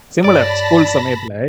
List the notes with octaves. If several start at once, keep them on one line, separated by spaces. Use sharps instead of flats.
G2 C#5 D5 A5 B5 A#6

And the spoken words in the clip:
சிமிலர் ஸ்கூல் சமயத்துல